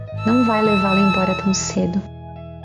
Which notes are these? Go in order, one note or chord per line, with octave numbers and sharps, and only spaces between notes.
A5 E6